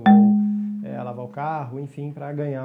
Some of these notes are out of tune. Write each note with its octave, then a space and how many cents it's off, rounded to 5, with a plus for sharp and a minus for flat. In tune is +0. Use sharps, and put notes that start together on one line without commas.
G#3 +0